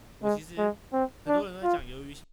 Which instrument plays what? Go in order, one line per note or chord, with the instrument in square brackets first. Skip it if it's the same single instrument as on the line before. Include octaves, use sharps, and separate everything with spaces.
[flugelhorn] G#3
G#3
C4
D4
F4